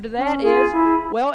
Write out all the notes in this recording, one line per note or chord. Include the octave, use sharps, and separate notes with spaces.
C#4
F4 G#4
E4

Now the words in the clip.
to that is, well,